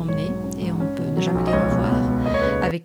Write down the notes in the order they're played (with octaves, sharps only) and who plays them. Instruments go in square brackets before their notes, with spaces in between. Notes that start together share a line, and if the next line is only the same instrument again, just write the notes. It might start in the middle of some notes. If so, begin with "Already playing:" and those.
Already playing: [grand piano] B1
G#2 C#5
F#3
C#4
G#2
C#4
B2
F#3
B1
D#5
C#2 C#5
B2
B3
C#2
D#2 D#5
C#5
C#3 B4
C#5